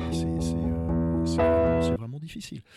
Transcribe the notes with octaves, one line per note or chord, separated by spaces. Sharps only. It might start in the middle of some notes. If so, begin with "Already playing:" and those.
Already playing: E2
E3
E2
E2
E2
E3
E2 B4 E5
E2